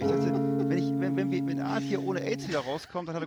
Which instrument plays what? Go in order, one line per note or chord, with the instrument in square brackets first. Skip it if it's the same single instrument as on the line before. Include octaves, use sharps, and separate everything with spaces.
[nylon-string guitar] C#3 A3